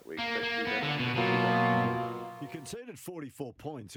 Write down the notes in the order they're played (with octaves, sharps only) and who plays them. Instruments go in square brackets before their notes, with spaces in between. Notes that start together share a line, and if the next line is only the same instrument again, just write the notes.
[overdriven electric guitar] A#3
A#3
B3
D3
B2
[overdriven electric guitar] B2 [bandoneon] F#3 A#3 F4